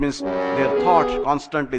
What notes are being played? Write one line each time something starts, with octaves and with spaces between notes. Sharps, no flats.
F#2 G3 C#4
B3 G4 G#4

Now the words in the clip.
means their thought constantly